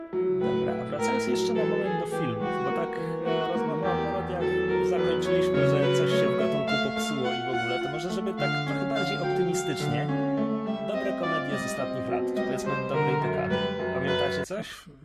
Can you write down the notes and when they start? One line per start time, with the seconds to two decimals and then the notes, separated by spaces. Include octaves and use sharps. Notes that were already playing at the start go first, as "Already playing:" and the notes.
Already playing: E4
0.13 F#3
0.41 A2 B4
0.70 E4
0.98 A2 A#4
1.27 F#3
1.55 E3 A4
1.83 E3 G#4
2.12 E3 G4
2.40 G3 F#4
2.69 A#3
2.97 E3
3.25 A#3 F#4
3.55 A#3
3.83 E2 G4
4.12 E2
4.40 F#3 A4
4.68 F#3 A#4
4.97 E2 B4
5.25 F#3 C#5
5.54 C#3 C#5
5.82 F#3 B4
6.10 A3 C#5
6.39 A3 E5
6.67 A3 F5
6.96 A3 F5
7.24 F4 F#5
7.52 F4 F#5
7.81 F4
8.09 A3
8.38 D3 F5
8.66 C#4
8.95 D3 F5
9.23 F#3 G5
9.52 F#3 F5
9.80 D3
10.09 C#4
10.37 A3
10.66 G3 E5
10.94 C4 D#5
11.23 F4 D5
11.51 G3 D#5
11.79 C4
12.08 B2
12.36 G3 D#5
12.64 G3 C5
12.93 D3 A#4
13.22 F#2
13.50 G3 B4
13.79 F#2
14.07 F#2 B4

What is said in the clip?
Dobra, a wracając jeszcze na moment do filmów, bo tak e, rozmowa Mhm. o parodiach zakończyliśmy, że coś się w gatunku popsuło i w ogóle, to może żeby tak trochę bardziej optymistycznie, dobre komedie z ostatnich lat, czy powiedzmy dobrej dekady. Pamiętacie coś?